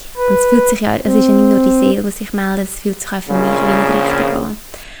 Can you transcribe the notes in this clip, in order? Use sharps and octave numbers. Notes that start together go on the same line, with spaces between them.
B4
C4
A#1 C#3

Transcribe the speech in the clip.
Und es fühlt sich ja, es ist ja nicht nur die Seele, die sich meldet, es fühlt sich auch für mich wie nicht richtig an.